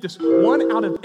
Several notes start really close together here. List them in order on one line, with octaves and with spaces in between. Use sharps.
E4 A#4 G4 C5 F#4